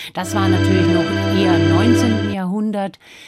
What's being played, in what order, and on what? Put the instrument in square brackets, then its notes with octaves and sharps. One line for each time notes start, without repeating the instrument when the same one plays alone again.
[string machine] G2 E4 G6